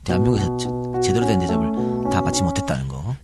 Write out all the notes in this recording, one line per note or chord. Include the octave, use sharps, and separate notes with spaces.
B2
B2
B2
F#4
C#4
A3
B2
C#4
C#4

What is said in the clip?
대한민국에서 제- 제대로 된 대접을 다 받지 못했다는 거.